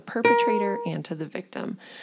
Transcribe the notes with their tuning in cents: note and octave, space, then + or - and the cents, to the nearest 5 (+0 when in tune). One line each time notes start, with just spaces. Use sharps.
A#4 +25